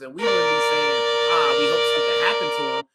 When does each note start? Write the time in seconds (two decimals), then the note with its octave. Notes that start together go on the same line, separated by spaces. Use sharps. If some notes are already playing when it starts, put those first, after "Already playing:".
0.19 A#4 D5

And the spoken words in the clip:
and we wouldn't be saying, ah, we hope something happened to him.